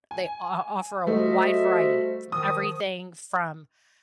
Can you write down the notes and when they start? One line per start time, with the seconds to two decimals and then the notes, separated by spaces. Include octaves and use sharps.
0.11 G#5
1.06 G3 A3 F#4 C5 D#5 E5
2.32 D#3 F3 D#6